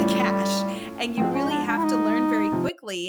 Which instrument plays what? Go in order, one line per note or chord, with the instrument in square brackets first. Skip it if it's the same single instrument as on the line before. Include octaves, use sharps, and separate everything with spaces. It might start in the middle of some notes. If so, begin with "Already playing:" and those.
Already playing: [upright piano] A2 E3 A3 C#4 F4 [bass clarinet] G3
[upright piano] G#2 F3 G#3 [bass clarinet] C4
[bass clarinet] C#4
D4
D4
E4
D#4
[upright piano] C3 F3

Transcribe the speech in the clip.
of cash. And you really have to learn very quickly